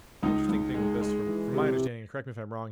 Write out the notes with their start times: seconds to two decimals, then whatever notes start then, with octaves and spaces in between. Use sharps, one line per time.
0.23 C#2 D#4
0.49 C#2
0.74 G#3
1.01 G#3
1.27 E3
1.53 C3